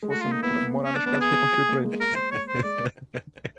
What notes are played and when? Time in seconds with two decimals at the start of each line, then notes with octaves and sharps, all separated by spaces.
0.03 G#3
0.11 A3 F#4
0.21 F4
0.26 A#3
0.31 D#4
0.43 B3 E4
0.84 C#4
0.95 D4
1.06 B3 D4
1.21 G#4
1.69 A#3
1.84 G#3
2.00 A#4
2.16 C5
2.31 C#5
2.48 C5
2.63 G#3 D5